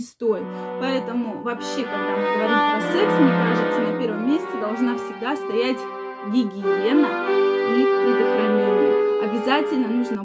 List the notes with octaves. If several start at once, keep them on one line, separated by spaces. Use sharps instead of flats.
F#3 B3 D4
G3 B3 D4
D4
D#4
D4
F3 G#3 B3 D4 D#4
G3 A#3 C#4 F4
F#4
G4
G3 C4
G3 B3 D4 G4
F4
G4
G3 B3 D4
G#4
G3 A#3 D4
G4